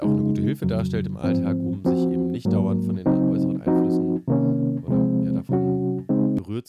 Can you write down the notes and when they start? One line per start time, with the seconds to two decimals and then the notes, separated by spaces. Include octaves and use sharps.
0.02 C#3 G#3 D#4
0.63 F2 C#3 F#3
1.24 G#2 F3 C4
1.85 F3 C4 F#4
2.45 G#2 F#3 A#3
3.06 C#3 F#3 C4 D#4
3.67 F3 C4 D#4 F#4
4.28 C3 D#3 A#3 C#4
4.88 C3 F3 G#3 C4
5.49 C3 F#3 C#4 F#4
6.09 C#3 G#3 C4 D#4